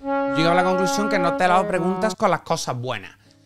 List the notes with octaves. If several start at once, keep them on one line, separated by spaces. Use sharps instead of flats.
C#4
G#3
F#3